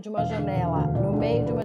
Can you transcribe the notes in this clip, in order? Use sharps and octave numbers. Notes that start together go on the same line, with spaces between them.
E1 F5
D3
E1
D2
E1 D5
D3
D5
E1
B4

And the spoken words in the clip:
de uma janela no meio de uma